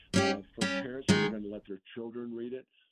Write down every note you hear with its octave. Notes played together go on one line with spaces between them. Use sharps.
G3 C#4 G4
G3 C#4 G4
D#3 G#3 D#4 G#4